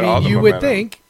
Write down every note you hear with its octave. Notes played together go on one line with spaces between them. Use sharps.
G2
C#3
A#2
B2